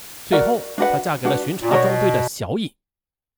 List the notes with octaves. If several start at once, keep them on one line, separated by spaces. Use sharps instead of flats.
F#4 A#4 D5 F#5
D4 F#4 B4 F#5
D4 F#4 B4 F#5
A#2
B2 D4 F#4 A#4 C#5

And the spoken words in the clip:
最后，她嫁给了巡查中队的小尹。